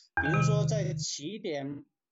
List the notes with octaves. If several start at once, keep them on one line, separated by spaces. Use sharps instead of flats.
E2
D#3
C3